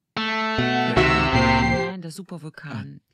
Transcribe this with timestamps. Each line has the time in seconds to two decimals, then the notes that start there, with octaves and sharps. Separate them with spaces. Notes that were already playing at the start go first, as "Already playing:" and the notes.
0.17 A3
0.58 B2 F#5
0.97 C#2 C3 D#3 F#4 E5 E6
1.33 C2 A2 A#3 G4 C5 C7